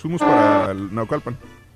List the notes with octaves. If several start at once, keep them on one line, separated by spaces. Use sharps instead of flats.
G#2 D4
A2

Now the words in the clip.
fuimos para Naucalpan.